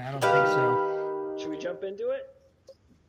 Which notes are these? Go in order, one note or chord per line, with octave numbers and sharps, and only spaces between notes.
D#3 G4 B4 F5